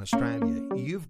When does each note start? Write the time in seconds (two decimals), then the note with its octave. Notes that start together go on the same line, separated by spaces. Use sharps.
0.13 A#3 C#4
0.42 A#3
0.71 G3